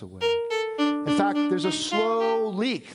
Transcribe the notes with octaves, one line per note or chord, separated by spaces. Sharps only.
A#4
A4
D4
D4
D4
D#4
F4
G4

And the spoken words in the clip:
away. In fact, there's a slow leak